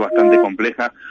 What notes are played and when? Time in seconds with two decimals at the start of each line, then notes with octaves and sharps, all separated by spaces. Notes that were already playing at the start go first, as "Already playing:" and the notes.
0.08 D#5
0.11 F4
0.15 F5